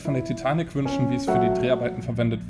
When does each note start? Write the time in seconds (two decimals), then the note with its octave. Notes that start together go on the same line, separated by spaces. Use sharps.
0.05 E4
0.85 C#4
1.27 F#3 A3 E5 F#5